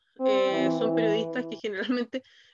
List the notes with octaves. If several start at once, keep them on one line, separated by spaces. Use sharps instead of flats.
C4
E3
E3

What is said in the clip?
eh, son periodistas que generalmente